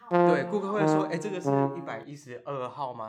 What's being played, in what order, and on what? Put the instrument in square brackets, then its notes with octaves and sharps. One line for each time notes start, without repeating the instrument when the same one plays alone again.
[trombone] F3
D#3
C#3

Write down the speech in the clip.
对顾客会说，哎，这个是一百一十二号吗？